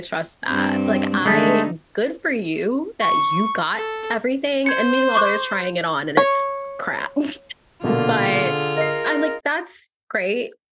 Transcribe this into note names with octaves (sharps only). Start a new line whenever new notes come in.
G2 C4
D3 G#3 A3 D#4
C#6
A4
C5 G#6 C#7
C#6 D6 F#6
C#5
A#1 B2 D3 A#3 F4 G#4 A#4
A#4 D#5 C7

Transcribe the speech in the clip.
trust that. Like, mm-hmm. I, good for you that you got everything. And meanwhile, they're trying it on and it's crap. but I'm like, that's great